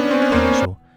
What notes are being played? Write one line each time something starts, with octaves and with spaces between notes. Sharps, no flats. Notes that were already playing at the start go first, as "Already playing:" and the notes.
Already playing: B3 C#4 D4
C4
C#4
A#3 C4